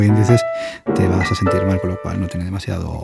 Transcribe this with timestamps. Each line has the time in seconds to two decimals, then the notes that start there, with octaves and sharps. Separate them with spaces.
0.09 B2
0.29 E5
0.86 D3 E3 G3 A3 A#3 C#4
1.21 D6 A#6 B6
1.46 A4 B4 D5 E6